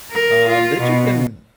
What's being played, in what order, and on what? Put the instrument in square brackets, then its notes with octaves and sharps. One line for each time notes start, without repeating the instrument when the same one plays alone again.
[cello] A#4
F4
B2